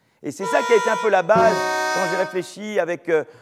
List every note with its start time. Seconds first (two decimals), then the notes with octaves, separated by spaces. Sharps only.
0.42 A#4 B4
1.36 F#3 D#4 F#4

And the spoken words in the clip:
Et c'est ça qui a été un peu la base quand j'ai réfléchi avec euh,